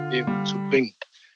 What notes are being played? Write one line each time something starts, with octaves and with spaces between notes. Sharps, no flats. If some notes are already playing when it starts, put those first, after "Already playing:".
Already playing: D3 F4
G3